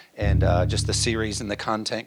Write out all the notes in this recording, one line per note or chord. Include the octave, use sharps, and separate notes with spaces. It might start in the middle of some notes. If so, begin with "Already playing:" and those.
D2 G#2